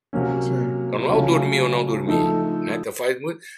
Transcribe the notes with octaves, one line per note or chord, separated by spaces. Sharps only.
C3 F#3 A#3 C#4
C#3 F#3 A3 C#4 F4
F3 A3 D#4 A4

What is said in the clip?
Sim. Então não é o dormir ou não dormir. Né? Então faz muito,